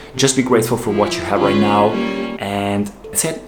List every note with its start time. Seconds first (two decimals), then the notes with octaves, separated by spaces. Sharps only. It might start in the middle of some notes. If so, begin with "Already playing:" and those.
0.14 C3
0.47 B2
0.87 F3 E4
1.37 C#4 F4 B4
1.88 G3 A#3 C#4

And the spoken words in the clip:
Just be grateful for what you have right now and that's it.